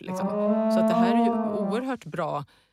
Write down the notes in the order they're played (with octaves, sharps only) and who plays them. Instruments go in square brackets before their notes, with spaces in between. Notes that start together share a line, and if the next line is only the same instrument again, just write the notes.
[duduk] F#3
G3
G#3
A3
A#3
A3
G#3
G3